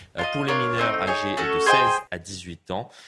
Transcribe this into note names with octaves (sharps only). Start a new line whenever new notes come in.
F4 A#4 D#5
D4 F4 A#4 C#5
A3 C4 D#4
D#4 G#4 C#5
A3 C#4 F#4 A4
G#4 C5 D#5 G5